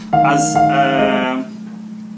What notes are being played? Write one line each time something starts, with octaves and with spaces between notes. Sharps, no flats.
D#3 F5
D#3 F5
G#3 D#5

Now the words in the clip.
אז, אה,